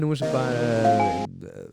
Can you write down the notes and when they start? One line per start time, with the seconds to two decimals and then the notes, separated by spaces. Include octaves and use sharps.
0.22 C3 D#3 A#3 D#4 D#5
0.84 F3 G#3 C4 F5
1.00 G#5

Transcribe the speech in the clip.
noem eens een paar eh,